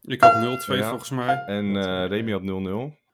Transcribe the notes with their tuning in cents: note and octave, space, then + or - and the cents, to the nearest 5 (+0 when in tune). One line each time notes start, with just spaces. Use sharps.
F5 -35
F5 +15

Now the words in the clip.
Ik had 0-2 Ja. volgens mij. En eh Remy had 0-0.